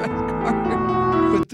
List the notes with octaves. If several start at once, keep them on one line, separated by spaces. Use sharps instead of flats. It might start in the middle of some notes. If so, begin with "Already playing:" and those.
Already playing: B3 A4
A1
E3
G4
A2
E1 F#4
E1
F#4
B2
E4